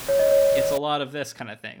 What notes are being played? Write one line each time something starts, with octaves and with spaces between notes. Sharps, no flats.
C#5
D#5
C#5